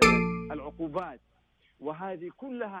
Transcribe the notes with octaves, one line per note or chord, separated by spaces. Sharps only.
A#1 A4 D6 C7 D7 D#7